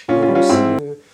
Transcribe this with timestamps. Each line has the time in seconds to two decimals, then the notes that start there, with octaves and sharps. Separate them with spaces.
0.08 A#2 C#4 F4
0.22 C#4 F4
0.28 G3
0.35 C#4 F4
0.49 G#2 C4 E4